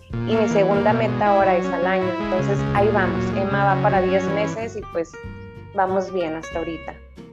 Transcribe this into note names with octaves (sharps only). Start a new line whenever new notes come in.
A#2
A#3
E3
A#3
B2
G#3
E4
F#3
C#4
F#3
E4
G#3
C#3
G#3
A#2
F#3
A#2
G#3
C#3
F#3
F#3
C#4
E3